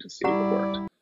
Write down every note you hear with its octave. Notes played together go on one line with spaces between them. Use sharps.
G3 E4 G4 D5 F#5 A#5